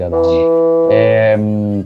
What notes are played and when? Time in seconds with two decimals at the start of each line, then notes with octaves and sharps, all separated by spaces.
0.13 E3